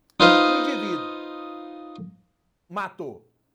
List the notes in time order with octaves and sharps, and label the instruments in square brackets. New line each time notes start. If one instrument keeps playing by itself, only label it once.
[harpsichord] D#4 F4 B4 C5 D#5 F5